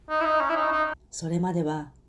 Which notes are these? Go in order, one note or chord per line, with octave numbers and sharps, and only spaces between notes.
D#4
E4
D#4
C#4
E4
D#4
D#4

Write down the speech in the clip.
それまでは